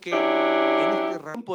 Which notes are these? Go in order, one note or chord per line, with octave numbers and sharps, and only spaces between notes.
F#3 C#4 D4 E4 G4